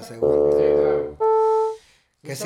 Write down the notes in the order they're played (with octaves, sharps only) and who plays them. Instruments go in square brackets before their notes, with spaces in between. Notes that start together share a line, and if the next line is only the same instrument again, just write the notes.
[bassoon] D2
A4